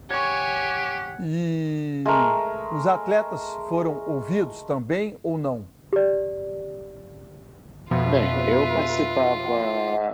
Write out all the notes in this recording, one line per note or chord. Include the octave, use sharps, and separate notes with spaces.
G4 C#5 F#5 G#5 C#6 G#6
G#3 A3 A#4
G4 D5
F2 B2 F3 F4 B4 E5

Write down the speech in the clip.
E os atletas foram ouvidos também ou não? Bem, eu participava